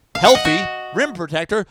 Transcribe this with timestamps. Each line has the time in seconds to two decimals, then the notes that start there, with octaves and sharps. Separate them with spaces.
0.15 F5
0.25 F#5
0.35 D#5
0.45 F#4